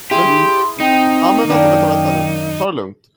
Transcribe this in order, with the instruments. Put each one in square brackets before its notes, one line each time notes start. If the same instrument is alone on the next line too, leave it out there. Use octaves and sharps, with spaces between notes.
[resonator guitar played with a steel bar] E4 G#4 [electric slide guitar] G4 [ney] C6
[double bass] C4 [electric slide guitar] D#4 [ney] G5
[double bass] F#2 D#3 [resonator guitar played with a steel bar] A#3 C#4 D4 [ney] G5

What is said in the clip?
Men, Mm. ja men vänta, vänta, vänta nu. Ta det lugnt.